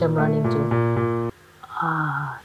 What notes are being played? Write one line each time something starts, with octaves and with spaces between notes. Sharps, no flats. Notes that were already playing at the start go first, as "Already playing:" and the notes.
Already playing: A#2
A3
A#2
A#2
A#2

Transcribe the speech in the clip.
I'm running to. Ah,